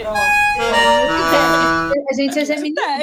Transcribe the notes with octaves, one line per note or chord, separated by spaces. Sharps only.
G#5
A#3
D5 A#5
E3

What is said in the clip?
Pronto, É, multitasking. A gente é geminiana.